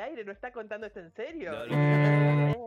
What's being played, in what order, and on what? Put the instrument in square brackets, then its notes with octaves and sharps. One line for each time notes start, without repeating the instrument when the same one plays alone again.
[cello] D3